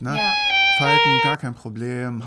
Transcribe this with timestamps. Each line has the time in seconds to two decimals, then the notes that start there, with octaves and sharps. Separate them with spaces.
0.16 G#5
0.52 G5
0.86 A#4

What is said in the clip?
Ne? Ja. Falten, gar kein Problem.